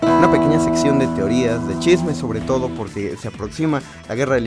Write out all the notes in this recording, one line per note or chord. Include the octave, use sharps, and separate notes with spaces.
E2 E4